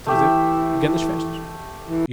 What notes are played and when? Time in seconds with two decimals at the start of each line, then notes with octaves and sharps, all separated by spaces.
0.07 E3 A3 G4 E5
1.84 E3